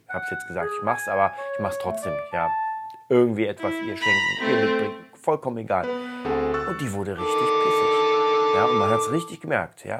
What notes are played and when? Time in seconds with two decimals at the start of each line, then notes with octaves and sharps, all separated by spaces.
0.10 F#5
0.61 G#4
0.87 G#5
1.38 C#5
1.86 A3
2.02 D5
2.32 A5
3.58 E4
4.01 A#5 B5
4.39 A3 C4
5.83 B3 B4
6.24 D2 C4 G#4 A4 F#5
6.54 C#6 E6 F#6 A6
7.19 D#3 A4 D6